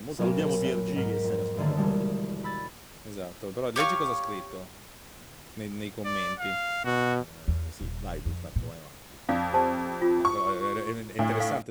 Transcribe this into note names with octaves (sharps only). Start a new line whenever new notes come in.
B1 F#3 C#4 A#4 D7 D#7
G#2 A#4 B6
F2
F#2 D3 D#3 A3 A#3
E1 G3 G#3
B5 E6 G#6 A6
G4 C#5 F5 C#6
D5
F5
B2 F#4
E2
D#1
F2
A#2
F2 D5 F5
G4 C5 A5
F4
C#6
A2 D4
A4 F5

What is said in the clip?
molto Salutiamo PRG che si era scordato la diretta. Esatto, però leggi cosa ha scritto nei, nei commenti. Uh, sì, vai tu, tanto vai avanti. No, però è, interessante